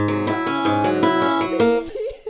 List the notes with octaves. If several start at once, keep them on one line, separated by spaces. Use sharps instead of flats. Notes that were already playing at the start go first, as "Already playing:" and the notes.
Already playing: G#2
F#3
E4
C#4
G#2
F#3
E4
C#4
F#3
A#3